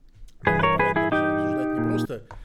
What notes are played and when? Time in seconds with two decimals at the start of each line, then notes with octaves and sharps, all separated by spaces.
0.47 G2 E3 G#4 B4
0.59 B4
0.63 A#4 C#5
0.79 G#4 B4
0.96 E4 G#4
1.12 D#4 G4
1.78 A#2